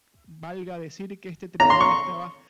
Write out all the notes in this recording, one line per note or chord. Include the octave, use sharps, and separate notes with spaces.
A#5
C6
C#6